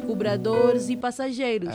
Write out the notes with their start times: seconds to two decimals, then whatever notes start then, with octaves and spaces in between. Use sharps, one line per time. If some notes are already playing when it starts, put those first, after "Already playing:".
Already playing: B3 D4
0.21 B2
0.53 B3 B4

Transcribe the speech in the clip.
cobradores e passageiros.